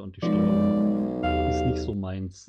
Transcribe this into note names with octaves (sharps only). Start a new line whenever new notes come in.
B1 F3 G#3 D#4 D5
D#2 G4 F5